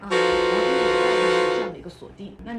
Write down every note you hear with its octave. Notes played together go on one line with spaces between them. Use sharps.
F3 D#4 F4 F#4 A4 B4